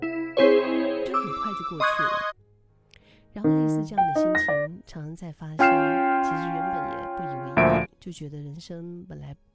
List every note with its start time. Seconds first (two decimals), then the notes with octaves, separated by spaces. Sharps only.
0.02 E4
0.37 C4 E4 G#4 C5 C#5
1.14 D6 E6
1.80 D#5 C6 C#6 D#6 F#6 G#6
3.44 D#3
3.98 G5
4.15 D#4
4.35 A#6
4.48 D5
5.59 C#4 F4 G5 F6 C7 E7
7.57 D2 A#2 F3 E5 D7